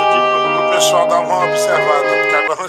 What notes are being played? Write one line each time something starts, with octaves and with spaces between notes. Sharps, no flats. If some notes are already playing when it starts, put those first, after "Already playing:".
Already playing: G#3 G4
B3
D#4 B4 F5
B3
D#4 B4 F5
D#4 G#4
G4 G#4 C5 D#5
D#4 G#4